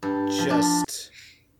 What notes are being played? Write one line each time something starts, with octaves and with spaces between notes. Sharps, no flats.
G2
F3
D4